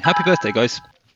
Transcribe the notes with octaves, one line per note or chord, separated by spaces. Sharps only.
G#5 B5 E6 G6 G#6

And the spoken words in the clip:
Happy birthday, guys.